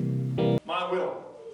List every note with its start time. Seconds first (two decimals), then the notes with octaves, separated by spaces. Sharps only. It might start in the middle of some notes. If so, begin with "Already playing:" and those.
Already playing: C3 E3 G3 A#3
0.38 C3 E3 G3 A#3